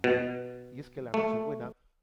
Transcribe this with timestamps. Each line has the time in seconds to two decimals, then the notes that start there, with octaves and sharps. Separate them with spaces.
0.04 B2
1.14 A3